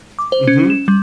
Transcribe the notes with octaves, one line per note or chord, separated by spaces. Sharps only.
D6
C5
C#4
E7
G3